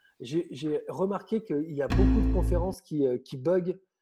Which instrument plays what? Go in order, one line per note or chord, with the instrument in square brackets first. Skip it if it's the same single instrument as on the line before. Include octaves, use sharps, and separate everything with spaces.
[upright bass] A1 C4